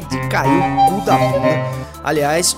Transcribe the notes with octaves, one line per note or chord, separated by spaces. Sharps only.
C3
C#3 A#5
G5
G5
C3 G5
D#5
C#5
C3 D#5